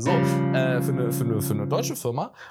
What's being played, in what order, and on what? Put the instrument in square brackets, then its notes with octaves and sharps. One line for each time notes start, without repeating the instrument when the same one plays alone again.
[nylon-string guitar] C#3 F3 G3